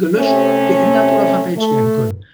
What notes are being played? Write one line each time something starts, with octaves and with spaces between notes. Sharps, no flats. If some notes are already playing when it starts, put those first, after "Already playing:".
C3 A3 C#4
A3